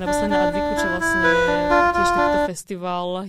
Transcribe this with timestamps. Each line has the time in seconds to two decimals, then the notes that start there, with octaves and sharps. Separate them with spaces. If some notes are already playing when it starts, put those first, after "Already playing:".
0.06 D4
0.30 D4
0.53 D4
0.77 E4
1.00 E4
1.24 B4
1.47 D4
1.70 F4
1.94 F4
2.17 D4